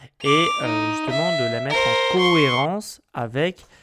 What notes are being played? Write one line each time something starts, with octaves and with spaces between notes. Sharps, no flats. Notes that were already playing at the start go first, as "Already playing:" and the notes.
D6 F7
D#4
E5
A#4 C5
C6 C#6